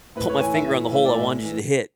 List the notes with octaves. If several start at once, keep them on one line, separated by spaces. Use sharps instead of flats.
A2 B4
C#5
E3 G#5
E5
A2 E5
A3 E5
D5
A2 E5
E3